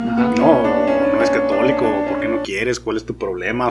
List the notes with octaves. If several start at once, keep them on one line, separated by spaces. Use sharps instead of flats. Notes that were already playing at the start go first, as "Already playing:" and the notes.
Already playing: A#3
B3
C#4
D4
C#4
C#4
D4
D4
C#4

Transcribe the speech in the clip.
Ajá. No, o no es católico, o por qué no quieres, cuál es tu problema, o